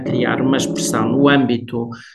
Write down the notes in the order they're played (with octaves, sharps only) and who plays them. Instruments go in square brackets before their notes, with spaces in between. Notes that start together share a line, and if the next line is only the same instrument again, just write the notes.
[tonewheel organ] E3 F3 G#3 C#4 D4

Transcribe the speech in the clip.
criar uma expressão no âmbito